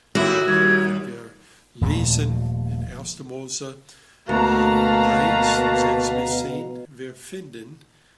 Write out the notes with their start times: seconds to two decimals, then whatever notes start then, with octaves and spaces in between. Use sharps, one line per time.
0.15 D#2 A2 E4 F#4 E5
0.48 D#2 G3 G#6
1.81 D#1 A#2 F3 A3
4.29 D2 B2 A#3 F#4 B4 F5 A5 A#5